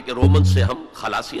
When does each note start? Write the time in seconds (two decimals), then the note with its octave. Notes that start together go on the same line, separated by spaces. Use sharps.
0.22 F#2